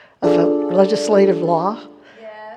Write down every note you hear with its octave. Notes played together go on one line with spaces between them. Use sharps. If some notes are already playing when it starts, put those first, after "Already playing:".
D4 F4 G#4 A4 D5